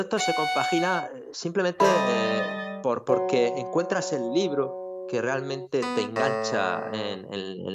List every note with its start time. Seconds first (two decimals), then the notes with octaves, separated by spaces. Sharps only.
0.18 F#5
1.80 G3 E4 A4 C5 D5 D#5 B5 A6
3.09 F#3 C6
5.83 B3
6.16 A2